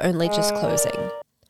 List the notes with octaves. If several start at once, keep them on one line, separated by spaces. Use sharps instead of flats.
G#3
A#4 D5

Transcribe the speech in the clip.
only just closing.